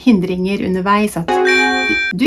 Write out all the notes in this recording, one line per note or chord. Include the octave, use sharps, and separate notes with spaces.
C4 F#4 G#4
G6 A#6 D7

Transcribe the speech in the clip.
hindringer underveis. At du